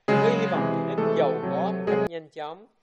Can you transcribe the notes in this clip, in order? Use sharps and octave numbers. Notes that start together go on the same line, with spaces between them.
C#3 F#3 G#3 G#4
C3 E3 G#3
C3 E3 G#3 A3 A4
C3 F#3
C3 F#3 G#3 G#4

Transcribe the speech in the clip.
với hy vọng trở nên giàu có một cách nhanh chóng,